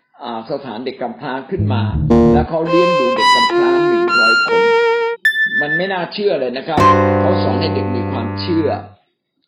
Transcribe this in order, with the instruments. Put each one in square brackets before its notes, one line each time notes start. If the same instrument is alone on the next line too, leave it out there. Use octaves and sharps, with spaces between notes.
[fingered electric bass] G#2
D#1 D2 D#3
[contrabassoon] A#2
[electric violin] C5
B5
F4
F6
A#4
[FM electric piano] A6
[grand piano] G2 [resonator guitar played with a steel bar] F#4 C5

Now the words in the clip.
สถานเด็กกำพร้าขึ้นมาแล้วเขาเลี้ยงดูเด็กกำพร้าหนึ่งร้อยคนมันไม่น่าเชื่อเลยนะครับเขาสอนให้เด็กมีความเชื่อ